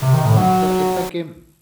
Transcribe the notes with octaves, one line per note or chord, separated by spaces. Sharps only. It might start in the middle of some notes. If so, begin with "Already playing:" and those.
C3
D#3
A2
F#3